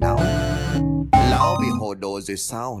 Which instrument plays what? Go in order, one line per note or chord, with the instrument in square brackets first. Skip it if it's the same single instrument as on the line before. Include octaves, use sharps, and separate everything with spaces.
[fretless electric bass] C2 A2 C3 [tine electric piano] F4 D5 G#5
[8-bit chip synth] D3 F3 F#6 [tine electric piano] D4 E5
[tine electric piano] D#3 C#4 D#4
[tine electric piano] C2 [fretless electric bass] G2 C3 [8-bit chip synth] G#3 C4 D4 [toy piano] G5
[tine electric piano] D5 A#5 [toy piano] C6 [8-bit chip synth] D#6
[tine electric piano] A3 B3